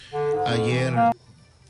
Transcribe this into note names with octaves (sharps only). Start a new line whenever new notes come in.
D3
G#2
F2
E3
A#3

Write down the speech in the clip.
ayer